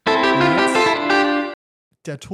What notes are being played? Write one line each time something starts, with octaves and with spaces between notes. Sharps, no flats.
C4 E4 A4
G4
F4
G4
F4 A4
E4
D4 F4
G4